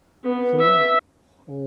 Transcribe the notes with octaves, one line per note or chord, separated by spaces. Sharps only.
B3
E5